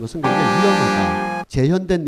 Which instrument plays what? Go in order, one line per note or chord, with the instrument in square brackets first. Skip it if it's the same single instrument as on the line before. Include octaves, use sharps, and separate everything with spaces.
[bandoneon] F3 G#5 [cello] G3 A#3 [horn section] D4 G4 [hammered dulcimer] D6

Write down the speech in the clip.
것은 굉장히 위험하다. 재현된